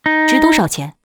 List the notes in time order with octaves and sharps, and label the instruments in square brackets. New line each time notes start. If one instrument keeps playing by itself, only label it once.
[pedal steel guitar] D#4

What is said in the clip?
值多少钱，